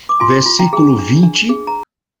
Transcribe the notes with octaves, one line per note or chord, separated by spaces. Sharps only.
D6
F4 G#5 C6
F4
G5 A#5
G#4
D4
D4
G#4
A#5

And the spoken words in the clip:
versículo 20,